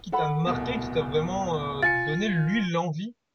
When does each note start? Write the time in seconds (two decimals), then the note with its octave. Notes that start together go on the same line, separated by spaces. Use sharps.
0.12 A4 F#5 B5
0.46 D1 C2 B2
1.82 F4 G#5 A6 C#7